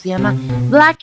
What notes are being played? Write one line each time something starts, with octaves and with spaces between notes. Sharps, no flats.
C3
B2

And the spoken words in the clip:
se llama Black